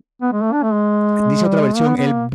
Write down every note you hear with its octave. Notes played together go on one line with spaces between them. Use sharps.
B3
G#3
A3
D4
A3
G#3
G3
G#3
A#3
B3
B3
A#3